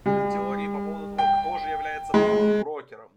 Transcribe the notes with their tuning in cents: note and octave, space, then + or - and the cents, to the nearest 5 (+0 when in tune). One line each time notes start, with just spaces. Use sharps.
G3 +45
G5 +5
G#3 +15